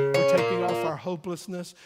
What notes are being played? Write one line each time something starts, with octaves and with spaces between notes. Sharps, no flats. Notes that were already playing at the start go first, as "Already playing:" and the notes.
Already playing: C#3
C#4
A#2 A#3
A#3